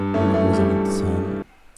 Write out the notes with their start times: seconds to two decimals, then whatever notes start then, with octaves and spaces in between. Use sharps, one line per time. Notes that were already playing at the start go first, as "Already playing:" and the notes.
Already playing: G2
0.14 A3 C#4
0.20 E3
0.34 A3
0.46 E3
0.53 G3